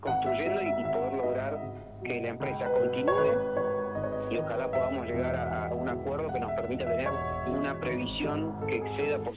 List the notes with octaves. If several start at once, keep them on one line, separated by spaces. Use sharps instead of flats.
G#1 F#5
E5
G#2 F#3 E5
E5
G#1 E5
G#2 F#3 D#5
C#2
B2 F#3
C#2
B4
B2 F#3
C#5
G#1 B4
G#2 D#3 C#5
G#1 D#5
C#5
D#5
G#2 D#3 D#5
E1 E5
E2 B2 F#3
E1
E2 B2 F#3
E1 F#5
E5
E2 B2 F#3
E5
E1 C#5
E2 B2 F#3
G#1
G#2 D#3
G#1 A4
G#4
D#3 A4